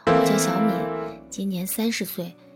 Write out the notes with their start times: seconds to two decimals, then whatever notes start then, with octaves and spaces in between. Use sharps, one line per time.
0.07 E3 A3 A#3 C4 E4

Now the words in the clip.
我叫小敏。”今年三十岁，